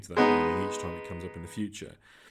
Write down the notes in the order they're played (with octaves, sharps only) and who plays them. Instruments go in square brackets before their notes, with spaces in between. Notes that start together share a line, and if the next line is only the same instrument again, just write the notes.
[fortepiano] G#3 B3 D#4